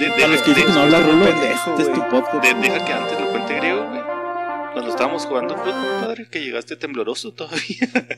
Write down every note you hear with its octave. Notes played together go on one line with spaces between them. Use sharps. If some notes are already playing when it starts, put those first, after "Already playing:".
Already playing: F5
A#3
D4
D4
G4
F4
G4
F4
G4
F4
D4
F4
D4
F4
A#3
G3 F5
F3
C4
G3
A#3
G3
G3
A#3
C4
D4
D4
F4
F4
F4
D4
D4
F4
C4
D4
F3
G3
A#3
C4 G5
G3